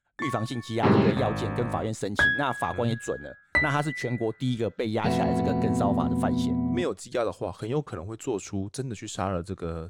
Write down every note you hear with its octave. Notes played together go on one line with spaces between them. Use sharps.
C#6 A6
F#2 A2 C3 D#3 G3 G#3
G#1
G#6
B6
F2 B2 A3 B3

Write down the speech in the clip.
预防性羁押这个要件跟法院申请，那法官也准了。嗯那他是全国第一个被押起来这个跟骚法的犯嫌，没有羁押的话，很有可能会做出真的去杀了这个。